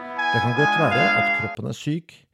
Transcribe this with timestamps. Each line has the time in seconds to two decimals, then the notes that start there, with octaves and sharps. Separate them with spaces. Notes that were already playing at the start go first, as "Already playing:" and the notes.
Already playing: B3 E4
0.17 G#5
0.54 G#3 B3 D4 F4 G#5
0.90 F5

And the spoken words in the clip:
Det kan godt være at kroppen er syk,